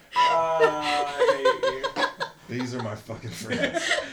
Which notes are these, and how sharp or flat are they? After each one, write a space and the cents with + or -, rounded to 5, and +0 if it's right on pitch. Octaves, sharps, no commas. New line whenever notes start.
B5 +0